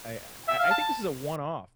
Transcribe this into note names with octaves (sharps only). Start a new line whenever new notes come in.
E5
F5
A5